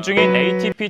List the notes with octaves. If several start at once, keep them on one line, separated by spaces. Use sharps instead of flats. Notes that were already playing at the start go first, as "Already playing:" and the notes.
F#3 B4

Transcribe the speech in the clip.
중인 ATP